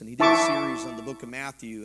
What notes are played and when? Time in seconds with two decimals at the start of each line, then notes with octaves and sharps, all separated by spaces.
0.20 E4 E5 A5 C#6 D6